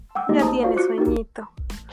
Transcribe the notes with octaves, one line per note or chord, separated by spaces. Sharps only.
F#5 G5 D6 E6
A3 A#3 D#4 G4 G#4 D#5
C5 A5 A#5 D#6
F4 F#4 C5 D5 F5
F4 F#4 C5 D6 F#6 C#7
D#4 F#4 G4 A#4